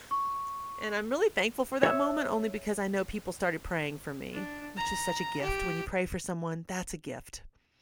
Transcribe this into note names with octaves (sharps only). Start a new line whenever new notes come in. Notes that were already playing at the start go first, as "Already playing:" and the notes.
C#6
C#5 E5
D4
A#5
G4